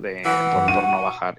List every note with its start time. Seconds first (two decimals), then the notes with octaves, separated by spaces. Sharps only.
0.25 E3 F#5
0.68 F#4 D#7